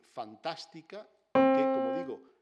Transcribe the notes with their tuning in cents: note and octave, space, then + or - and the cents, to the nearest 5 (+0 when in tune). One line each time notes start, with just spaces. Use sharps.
C4 +25